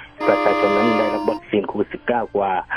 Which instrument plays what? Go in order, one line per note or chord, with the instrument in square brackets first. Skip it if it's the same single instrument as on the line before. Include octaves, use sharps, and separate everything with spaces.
[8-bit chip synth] D#4 A#5 [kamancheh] F4 [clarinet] G#4 [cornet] D5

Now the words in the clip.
ประชาชนนั้นได้รับวัคซีนโควิด -19 กว่า